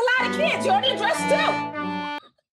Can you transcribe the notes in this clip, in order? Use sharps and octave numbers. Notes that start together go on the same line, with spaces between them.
G2 F#3 B3
A2 E3
A2 E3
F#2 E3 D4
A2 E3
G2 F#3 D4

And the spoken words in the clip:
lot of kids. You already addressed two.